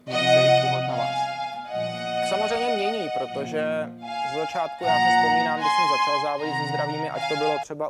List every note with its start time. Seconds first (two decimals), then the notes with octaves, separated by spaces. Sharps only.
0.12 C3 F3 D#5 F#5
0.90 F5 G#5
1.69 A#2 F3 D#5 F#5
3.26 A#2 F3
4.04 F5 G#5
4.82 A#2 F3 F#5 A#5
5.61 G#5 C6
6.39 C3 D#3 F#5 A#5
7.18 F5 G#5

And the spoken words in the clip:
Mění se jejich pohled na vás? Samozřejmě mění, protože z začátku já si vzpomínám, když jsem začal závodit se zdravými, ať to bylo třeba